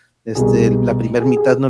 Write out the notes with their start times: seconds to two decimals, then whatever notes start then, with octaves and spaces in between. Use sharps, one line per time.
0.35 C2 B2 G3 G#4
1.20 G#4
1.37 G#4